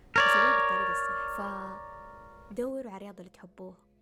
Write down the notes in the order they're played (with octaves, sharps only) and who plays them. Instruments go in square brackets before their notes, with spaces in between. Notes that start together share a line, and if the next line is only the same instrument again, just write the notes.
[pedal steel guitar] A#4 C#5 D5